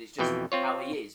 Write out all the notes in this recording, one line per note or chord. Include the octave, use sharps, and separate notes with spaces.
F2 B2 E3 G5
C4 F4 C#5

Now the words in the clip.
It's just how he is.